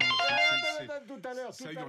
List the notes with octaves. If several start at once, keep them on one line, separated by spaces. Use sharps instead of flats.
F5
C6
F5
G#5
F5